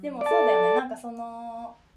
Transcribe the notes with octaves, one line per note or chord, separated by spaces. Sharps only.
A4 D5 A5